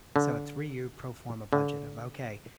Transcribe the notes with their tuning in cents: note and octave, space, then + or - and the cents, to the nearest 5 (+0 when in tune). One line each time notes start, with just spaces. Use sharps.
D3 -25
D3 -35